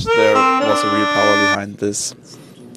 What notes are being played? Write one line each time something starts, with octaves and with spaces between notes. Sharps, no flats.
A#4
C4
D4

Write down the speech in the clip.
There was a real power behind this.